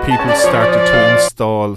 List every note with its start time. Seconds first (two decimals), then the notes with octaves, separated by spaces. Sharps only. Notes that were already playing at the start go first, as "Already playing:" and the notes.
Already playing: G#3 F#4 B4
0.10 A5
0.19 C#4
0.27 D5
0.43 F3 C#5
0.60 D5
0.68 F3
0.76 D5
0.93 F4